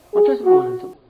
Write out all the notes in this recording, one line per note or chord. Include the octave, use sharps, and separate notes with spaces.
G#4
F#4